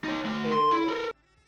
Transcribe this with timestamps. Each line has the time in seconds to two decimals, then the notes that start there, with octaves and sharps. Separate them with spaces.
0.04 D#4 C#5
0.25 A3 D5
0.52 C6
0.71 E4
0.88 A4 A#4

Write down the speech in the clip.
eh,